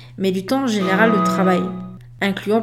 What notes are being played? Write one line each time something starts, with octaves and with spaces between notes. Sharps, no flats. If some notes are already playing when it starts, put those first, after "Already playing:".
E3 F#3 D#6